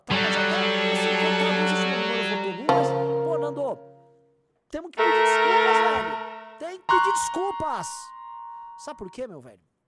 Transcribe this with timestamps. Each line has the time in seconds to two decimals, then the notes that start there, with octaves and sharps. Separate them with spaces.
0.11 F#3 G3 A4
2.69 C#3 F3 F4 A#4
4.98 A3 A#4
6.89 A#5 C6 C#6 F#6